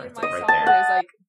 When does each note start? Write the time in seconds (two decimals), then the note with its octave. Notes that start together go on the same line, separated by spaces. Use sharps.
0.23 D#5
0.48 A5
0.67 F#5